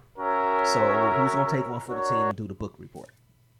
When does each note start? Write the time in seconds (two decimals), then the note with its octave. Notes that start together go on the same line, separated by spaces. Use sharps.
0.18 C#4 F#4 A#4 C#5 E5
1.86 D4 F#4 A#4 C#5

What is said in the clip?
So, who's gonna take one for the team and do the book report